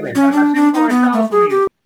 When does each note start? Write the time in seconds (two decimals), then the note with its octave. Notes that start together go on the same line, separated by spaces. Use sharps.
0.15 C#4
0.32 D4
0.55 D4
0.74 D#4
0.90 B3
1.13 A3
1.31 G#4
1.50 G4